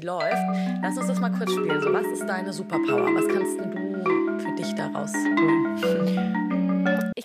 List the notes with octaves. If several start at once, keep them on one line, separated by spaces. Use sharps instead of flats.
E5
F#3 F#5
F#3
B3
D4
F#3
F#3
B3
F#4
D4 G#4
D4 A4
G#4
G#3 F#4
D4
G#3
D4
G#3
D4 E4
G#3 G#4
F#4
D4 E4
G#4
G#3
F#4
D4
G#3
D4
G#3
F#4
D4 E4
G#3
D4
G#3
D4
G#3
D4
D4
G#3
E4
D4 E4
G#3
F#3 B4
F#3
A3
D4
F#3
F#3
A3 C#5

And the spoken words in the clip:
läuft. Lass uns das mal kurz spielen. So, was ist deine Superpower? Was kannst du für dich daraus holen? Mm, ich